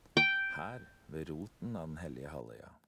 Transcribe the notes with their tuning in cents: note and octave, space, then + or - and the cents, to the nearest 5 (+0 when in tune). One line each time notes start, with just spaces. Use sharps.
G5 -5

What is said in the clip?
Her, ved roten av Den hellige halvøya,